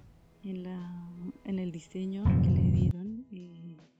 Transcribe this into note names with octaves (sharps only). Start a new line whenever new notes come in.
D#1 F#2 C3 F3